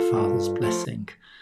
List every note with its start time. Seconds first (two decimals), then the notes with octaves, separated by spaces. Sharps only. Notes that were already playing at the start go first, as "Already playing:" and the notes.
Already playing: F4 A4
0.17 G2
0.63 F3 A3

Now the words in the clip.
Father's blessing